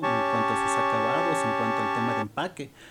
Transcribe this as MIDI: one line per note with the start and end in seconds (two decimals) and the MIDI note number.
0.03 2.22 61
0.03 2.22 67
0.03 2.22 73
0.03 2.22 81
0.03 2.22 85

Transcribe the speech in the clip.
en cuanto a sus acabados, en cuanto al tema de empaque.